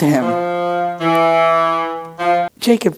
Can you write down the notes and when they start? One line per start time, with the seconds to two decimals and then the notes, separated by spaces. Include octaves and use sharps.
0.11 B2
0.21 F3
1.00 E3
2.19 F3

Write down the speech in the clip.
him. Jacob